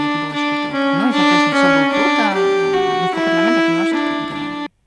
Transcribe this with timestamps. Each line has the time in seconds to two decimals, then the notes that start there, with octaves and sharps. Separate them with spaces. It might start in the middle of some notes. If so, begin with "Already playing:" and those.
Already playing: D4
0.33 D4
0.73 C#4
1.13 D4
1.53 C#4
1.93 D4
2.34 G4
2.73 F#4
3.14 E4
3.93 D4
4.34 D4